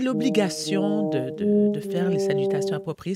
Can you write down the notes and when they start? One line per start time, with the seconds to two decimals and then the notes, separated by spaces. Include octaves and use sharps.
0.11 D#3
0.66 D#3
1.38 G#3
1.83 G3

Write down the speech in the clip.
l'obligation de, de, de faire les salutations appropriées.